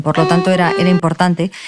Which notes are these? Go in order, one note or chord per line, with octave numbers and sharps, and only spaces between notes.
F#4
G4